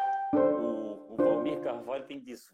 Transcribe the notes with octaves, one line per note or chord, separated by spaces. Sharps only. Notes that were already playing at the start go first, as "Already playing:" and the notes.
Already playing: G5
D4 A4 C5
D4 F4 C5